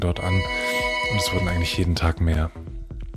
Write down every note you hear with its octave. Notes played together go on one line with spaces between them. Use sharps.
B3 D#5 B5 C#7